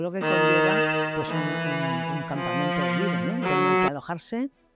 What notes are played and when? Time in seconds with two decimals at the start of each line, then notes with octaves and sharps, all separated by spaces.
0.22 D#3
1.29 E3
2.35 F3
3.43 F#3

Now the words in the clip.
lo que conlleva pues un, un, un, campamento de vida, ¿no? Donde hay que alojarse